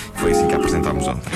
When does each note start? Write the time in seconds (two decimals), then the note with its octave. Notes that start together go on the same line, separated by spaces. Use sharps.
0.16 G3 A3 C4 D#4 F4 G#4
0.31 F5 G5
0.47 D4 F#4
0.59 G3 C#4 D#4 E4
0.95 C#5 F#5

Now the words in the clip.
Foi assim que a apresentámos ontem.